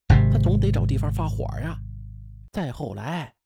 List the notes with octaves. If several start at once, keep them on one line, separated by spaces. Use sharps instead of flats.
G#1 C3